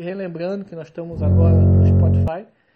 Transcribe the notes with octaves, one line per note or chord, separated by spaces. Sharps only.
F#1